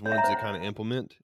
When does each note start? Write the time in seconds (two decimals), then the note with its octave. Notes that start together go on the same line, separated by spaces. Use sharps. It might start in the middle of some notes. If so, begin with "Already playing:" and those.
0.06 C#5
0.12 E5
0.18 A#5
0.24 C5